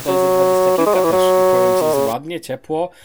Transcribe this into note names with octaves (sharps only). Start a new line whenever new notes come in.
F#3
E3
G#3
F#3
E3
F#3
D#3
C#3